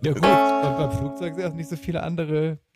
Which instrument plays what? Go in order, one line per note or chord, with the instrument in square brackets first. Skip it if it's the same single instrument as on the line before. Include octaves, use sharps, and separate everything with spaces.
[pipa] A3 C#4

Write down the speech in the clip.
Ja gut, und beim Flugzeug sind auch nicht so viele andere